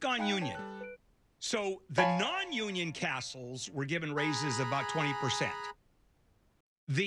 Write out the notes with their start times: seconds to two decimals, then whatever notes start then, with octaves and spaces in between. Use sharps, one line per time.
0.19 D#4 F5 G5 G#5 B5 F#6
0.41 B4 C#5 G5 A5
0.55 G3 A4 F#6
0.81 B4 D7
1.98 C#5 F5 G#5 A5 B5
4.17 G#4 G#5 A#5 B5 F#6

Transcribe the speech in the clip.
gone union. So the non-union castles were given raises about 20%. The